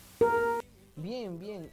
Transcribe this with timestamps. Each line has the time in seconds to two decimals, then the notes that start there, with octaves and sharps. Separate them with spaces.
0.21 A#4